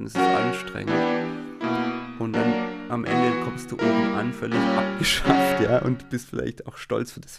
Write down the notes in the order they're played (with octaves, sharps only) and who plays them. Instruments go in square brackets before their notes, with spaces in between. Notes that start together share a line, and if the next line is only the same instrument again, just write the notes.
[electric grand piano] F#3 C#4 F#4 A#4
E3 B3 D4 G4
B2 A#3 E4
F#3 A#3 D4 A#4
E3 B3 F#4
G3 A#3 E4 A#4
A#2 G3 C#4
C#3 F#3 C#4 F#4